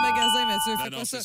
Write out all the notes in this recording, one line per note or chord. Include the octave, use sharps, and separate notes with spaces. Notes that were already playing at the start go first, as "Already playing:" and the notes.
Already playing: A5 D6 F#6
F#7